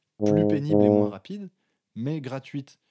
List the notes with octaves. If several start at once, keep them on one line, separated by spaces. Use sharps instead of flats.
G#2
G#2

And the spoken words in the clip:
plus pénible et moins rapide, mais gratuite.